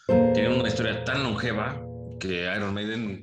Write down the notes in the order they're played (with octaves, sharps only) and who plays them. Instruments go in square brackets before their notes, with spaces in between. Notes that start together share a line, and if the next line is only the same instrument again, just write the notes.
[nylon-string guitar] E2 A#2 C#3 A#3 A4 C5